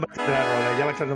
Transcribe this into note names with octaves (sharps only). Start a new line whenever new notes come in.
B3 D4 E4 G#4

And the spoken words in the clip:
marcha atrás, Roder, ya va echando